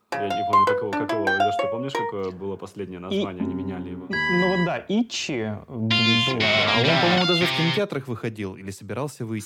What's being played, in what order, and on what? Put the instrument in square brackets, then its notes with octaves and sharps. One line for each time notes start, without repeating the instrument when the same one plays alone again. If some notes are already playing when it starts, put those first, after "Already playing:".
[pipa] C#3
F5
C6
B4
D4
E4
G5
F5
C#5
A#4
[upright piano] F#2 C3
[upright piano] D#2 [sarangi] B5 [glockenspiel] G#6
[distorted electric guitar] F4
C4 F#4
A#3
D#2 G3
F5 F#5
C3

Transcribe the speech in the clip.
я не помню, как его, как его, Леш, ты помнишь, какое было последнее название? И... Они меняли его. Ну вот да, Ичи, Ичи была. Да. А он, да. по-моему, даже в кинотеатрах выходил или собирался выйти?